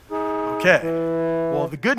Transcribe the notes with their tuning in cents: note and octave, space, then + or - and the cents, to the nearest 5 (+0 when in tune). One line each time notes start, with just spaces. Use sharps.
D#4 +30 G#4 +0
E3 +0 E4 +0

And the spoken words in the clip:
Okay. Well, the good